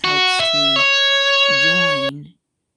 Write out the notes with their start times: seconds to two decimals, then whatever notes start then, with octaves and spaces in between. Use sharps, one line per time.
0.04 F#4
0.40 E5
0.76 C#5